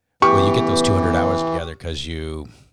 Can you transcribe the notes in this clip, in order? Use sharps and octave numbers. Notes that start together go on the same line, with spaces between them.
A2 C#3 E3 B3 G4 C#6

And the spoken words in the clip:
Well, you get those 200 hours together because you